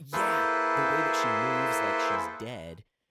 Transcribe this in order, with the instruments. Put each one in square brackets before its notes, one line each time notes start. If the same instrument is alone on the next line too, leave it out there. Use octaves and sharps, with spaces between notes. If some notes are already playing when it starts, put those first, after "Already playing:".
[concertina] A#3 E4 G#4 A4 B4 C5